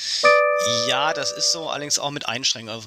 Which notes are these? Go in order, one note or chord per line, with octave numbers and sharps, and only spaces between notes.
B4 D5 D6 D#6 A6 D7